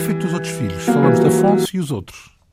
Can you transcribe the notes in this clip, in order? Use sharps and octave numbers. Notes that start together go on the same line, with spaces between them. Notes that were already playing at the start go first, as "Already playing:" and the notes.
Already playing: E3 G3
F#3 A#3
E3 G3
F#3
F#3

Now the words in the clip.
feito dos outros filhos? Falamos de Afonso e os outros.